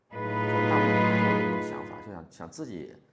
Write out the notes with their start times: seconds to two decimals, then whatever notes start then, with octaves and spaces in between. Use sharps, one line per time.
0.14 A2 F#3 D#4 F4 G#4 B4